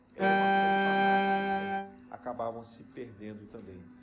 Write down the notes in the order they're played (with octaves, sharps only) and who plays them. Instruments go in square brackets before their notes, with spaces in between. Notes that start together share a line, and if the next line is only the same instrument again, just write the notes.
[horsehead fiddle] G3 G5